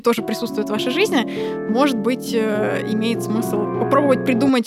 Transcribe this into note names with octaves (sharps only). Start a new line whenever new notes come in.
D#3 E4 F#4
G3 A#3 C#4
D#3 F4 G4
G3 A#3 C#4
D#3 G4 A4
G3 A#3 C#4
D#3
G3 A#3 C#4
B2 F#4 G#4
F#3 A3 C4
B2 F4 G4
E4 F#4
F#3 A3 C4
F4 G4
B2 F#4 G#4
F#3 A3 C4
B2 F#4 G#4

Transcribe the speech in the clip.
тоже присутствуют в вашей жизни, может быть, э, имеет смысл попробовать придумать,